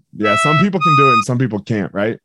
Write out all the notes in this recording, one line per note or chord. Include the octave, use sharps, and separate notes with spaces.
E5
D#6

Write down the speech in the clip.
Yeah, some people can do it and some people can't, right?